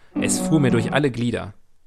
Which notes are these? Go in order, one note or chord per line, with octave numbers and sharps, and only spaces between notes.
A2 F#3 G3 B3 D4
A2 E3 A3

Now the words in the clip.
es fuhr mir durch alle Glieder.